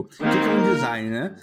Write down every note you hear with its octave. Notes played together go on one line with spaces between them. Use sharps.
D#3 A#3 C4
A#4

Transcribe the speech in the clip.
o que, que é um design, né?